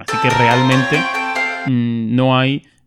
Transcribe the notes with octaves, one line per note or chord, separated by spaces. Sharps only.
C4 A4
A4 A#4
F4 C5
C4 C#5
C4 G5
A4 G5
C4 F5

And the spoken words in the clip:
Así que realmente mm, no hay,